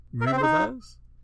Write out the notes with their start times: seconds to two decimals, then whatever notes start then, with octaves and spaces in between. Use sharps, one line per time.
0.21 A#4
0.27 E5
0.32 C4
0.37 C5
0.43 D#4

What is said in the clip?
Remember those?